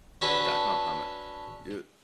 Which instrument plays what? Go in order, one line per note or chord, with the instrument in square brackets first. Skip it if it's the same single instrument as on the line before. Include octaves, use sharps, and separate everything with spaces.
[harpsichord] C#4 D4 F#4 A4 B4